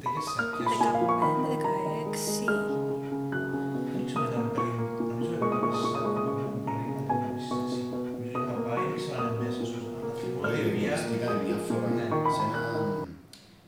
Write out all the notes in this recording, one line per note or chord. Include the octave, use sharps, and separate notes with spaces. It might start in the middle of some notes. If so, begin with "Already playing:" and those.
B5
C#6
D#6
A#3 F6
D#6
A#2
B5
A#2 G#5
F5
F3
C#6
D#3 B5
D#3
D#3 A#5
D#3
G#3
G#3
G#3 F6
C#3
C#3
C#3
F#3 F#6
C#3
B2
B2
A#3 D#6
A#3
A#2 C#6
A#3
A#2
A#2
G#3 C#6
D#6
A#2 C#6
D#6
A#2 C#6
D#6
G#3 C#6
D#6
C#3 C#6
G#3
C#3 A#5
C#3
B2 G#5
B2
B2 C#6
B2
B2
B2
B2 D#6
A#3
F#3 C#6
F#3
A#3 D#6
B2
A#2
A#3
A#3
F#3
A#3 F6
F3
A#2
A#3
G#3 D#6
F3
A#2
A#2
D#3 C#6
B5
D#3
B5
A#3 F#6
D#3